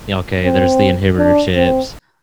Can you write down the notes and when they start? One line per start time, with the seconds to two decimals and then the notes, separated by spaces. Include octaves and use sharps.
0.43 C4
1.17 D4
1.55 C4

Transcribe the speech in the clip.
Okay, there's the inhibitor chips.